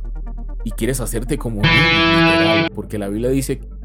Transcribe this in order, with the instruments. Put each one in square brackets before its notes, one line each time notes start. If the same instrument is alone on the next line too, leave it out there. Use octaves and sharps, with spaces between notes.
[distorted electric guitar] E3